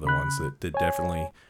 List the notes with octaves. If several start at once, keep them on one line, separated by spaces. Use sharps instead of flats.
C#3 B5 F#6
C#5 G#5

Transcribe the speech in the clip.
the ones that, that definitely